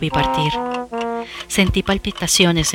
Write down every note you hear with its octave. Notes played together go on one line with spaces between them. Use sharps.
C4 A#5
B3
A#3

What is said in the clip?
vi partir. Sentí palpitaciones